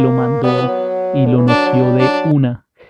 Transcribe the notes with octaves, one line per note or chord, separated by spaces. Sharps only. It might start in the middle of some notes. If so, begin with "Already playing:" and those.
Already playing: A#3
G3 B3
F#3
E3
F#3
D3
E3
F#3 D4
F#3
G3
F#3 D4